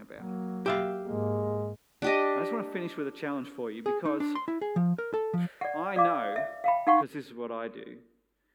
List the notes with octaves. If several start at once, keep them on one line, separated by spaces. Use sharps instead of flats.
F#3 A#3
G4 E5 F5
G#2 G#3 A#3
D4 G4 D#5
G#4
D#4
D4
C6
E4
G#4
F3
A#4
A4
F3
D5 F#5
D5 F5 D6
E5
F5 G5 B5
D#4 F5 F#5 C6 C#6